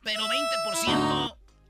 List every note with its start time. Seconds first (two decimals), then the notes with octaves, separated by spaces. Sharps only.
0.15 E5
0.74 E4
0.87 D2 D#4